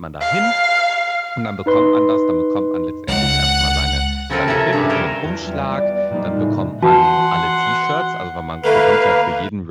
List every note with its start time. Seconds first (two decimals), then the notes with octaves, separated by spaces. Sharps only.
0.21 F5
1.66 D#4 B4 C6
3.08 C#2 F#5
4.30 C#3 F3 C4 A4 A#4 G#5
4.48 C3 E4 A4 E5
4.73 G2 C#3 G3 E4 F5
4.90 G4 A#4 C5 C#5 D#5 F5
5.24 E2
5.42 G3 F4
5.70 B3 D5
6.10 A#2 G3 A#3 D#4 F4
6.36 A2 C#3
6.83 E3 F#4 F#5 A5 C6
8.64 D3 A3 A#3 E4 B4 F5